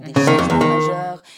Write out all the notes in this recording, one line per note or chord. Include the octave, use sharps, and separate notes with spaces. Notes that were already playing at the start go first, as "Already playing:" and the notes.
C#3
D#3
F2
E2
D#3